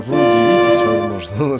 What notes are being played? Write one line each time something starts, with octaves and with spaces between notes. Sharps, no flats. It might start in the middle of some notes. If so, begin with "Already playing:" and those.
F4 D5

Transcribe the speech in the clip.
Вы удивитесь, возможно, но на